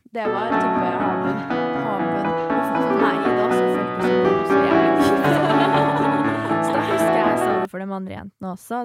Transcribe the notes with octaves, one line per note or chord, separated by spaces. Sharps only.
B2 A4
F#3 A3 C#4
B2
F#3 A3 C#4
C#3
E3 B3
C#3
E3 B3
E3 B4
A3 C#4
E3 B4
G4
A3 C#4 A4
B2 F#4
F#3 B3
B2
F#3 B3
E3 G4
G3 C#4 G4
E4
E3 F#4
G3 C#4
D3
A3 C#4
D3 D4
A3 C#4
A2
E3 A3
A2 E4
E4
E3 A3
F#4
B2 E4
F#4
A3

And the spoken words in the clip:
Det var type havbunn. Havbunn. Og for meg da så føltes jo det noe så jævlig dypt. så da husker jeg jeg sa det for de andre jentene også.